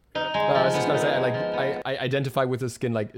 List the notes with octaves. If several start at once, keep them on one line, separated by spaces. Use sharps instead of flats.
D#4
G#3
F3
B3
D#4
G#3
F3
B3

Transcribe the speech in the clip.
Go ahead. No, I was just gonna say I like I, I identify with the skin like